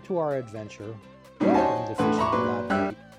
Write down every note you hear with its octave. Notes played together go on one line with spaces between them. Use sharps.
F#2 A#2 D#3 F#3 G3
C5 C#5 D#5 F#5 G#5 A5
A2 E3 A3 B4 F#5 C6
E5 A#5 B5 C#6 D6
A#2 F#3 B4 C6
G2 G3 E5 G5 E6 F#6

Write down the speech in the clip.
to our adventure. Welcome to Fishing Without Bait